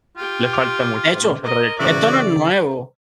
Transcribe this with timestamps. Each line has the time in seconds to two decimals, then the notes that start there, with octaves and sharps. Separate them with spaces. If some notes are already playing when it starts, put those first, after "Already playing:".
0.17 F4 G4 G5
0.53 C6 D6 F6
1.44 A#4 D#5
1.79 C#3 E3 F#4 D5 E5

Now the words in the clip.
le falta mucho. De hecho, esto no es nuevo.